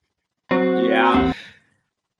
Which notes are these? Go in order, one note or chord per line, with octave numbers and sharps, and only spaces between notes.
F#3 C4 F#4
A1 D#2 C4 F#5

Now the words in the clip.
yeah.